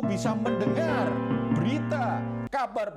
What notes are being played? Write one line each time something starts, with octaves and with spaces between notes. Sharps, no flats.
A#2 E5
A#2
G3 C5
A#2
C4 B4
C4
A#2
A#2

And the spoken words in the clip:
bisa mendengar berita kabar